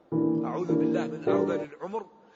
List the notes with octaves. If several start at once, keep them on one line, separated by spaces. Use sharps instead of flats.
E3 A#3 D4
E3 A#3 D4
G3 D4 G4 A#4 D5